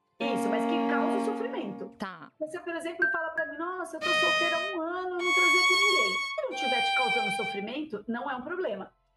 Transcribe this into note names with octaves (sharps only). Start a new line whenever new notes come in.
A#3 C#4
G6
G#6
D#5
C#6
G5